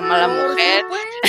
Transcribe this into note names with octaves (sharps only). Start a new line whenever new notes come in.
F#4 A4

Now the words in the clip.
mala mujer.